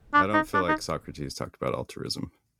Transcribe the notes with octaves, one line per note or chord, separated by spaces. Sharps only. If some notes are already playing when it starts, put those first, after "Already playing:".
D4
D#4
D4
D#4